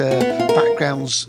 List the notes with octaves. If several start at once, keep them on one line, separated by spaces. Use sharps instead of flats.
F#4
B3
E4
F4
A#4